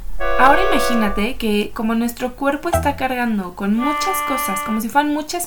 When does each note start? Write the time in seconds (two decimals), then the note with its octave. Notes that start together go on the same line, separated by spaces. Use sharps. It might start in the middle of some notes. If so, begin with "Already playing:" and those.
0.21 F4 B4 C#5 E5 F#5 D6
2.73 E2 E5 G5
3.78 D4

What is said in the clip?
Ahora imagínate que como nuestro cuerpo está cargando con muchas cosas, como si fueran muchas